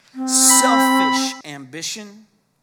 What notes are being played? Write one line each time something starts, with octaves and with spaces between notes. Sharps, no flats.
C4
B5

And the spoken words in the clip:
selfish ambition,